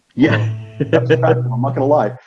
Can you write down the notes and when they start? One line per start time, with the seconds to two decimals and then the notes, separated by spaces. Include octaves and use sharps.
0.21 A2
0.90 B2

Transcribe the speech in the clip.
Yeah. That's. I'm not to lie.